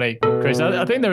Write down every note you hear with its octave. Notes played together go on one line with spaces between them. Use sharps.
B2 A4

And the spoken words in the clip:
it, Chris. I, I think there